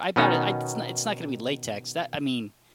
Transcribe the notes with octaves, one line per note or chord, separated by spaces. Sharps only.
B2 D#3 B3 C#4 D#4